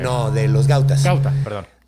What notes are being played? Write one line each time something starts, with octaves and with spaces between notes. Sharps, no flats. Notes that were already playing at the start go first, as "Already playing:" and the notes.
C#3